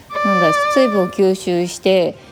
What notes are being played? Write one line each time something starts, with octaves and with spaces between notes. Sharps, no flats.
D5